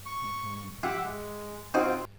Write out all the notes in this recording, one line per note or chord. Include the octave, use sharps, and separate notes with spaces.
C#6
F4 G4 E5 F#5
G#3
C4 D#4 F4 F#4 C5